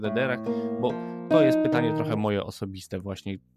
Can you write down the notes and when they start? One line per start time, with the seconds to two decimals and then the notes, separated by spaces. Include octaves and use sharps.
0.04 A2
0.46 A#3
0.89 F3
1.31 D#4
1.72 D#3